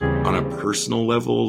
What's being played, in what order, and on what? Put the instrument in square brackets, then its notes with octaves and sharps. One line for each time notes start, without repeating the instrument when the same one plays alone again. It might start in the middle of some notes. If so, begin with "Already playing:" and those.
Already playing: [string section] D#2 C#3 E3 G3 C4 [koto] G#4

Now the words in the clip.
on a personal level.